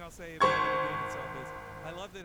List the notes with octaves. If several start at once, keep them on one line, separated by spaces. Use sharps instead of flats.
G#1 C5 C#6 G#6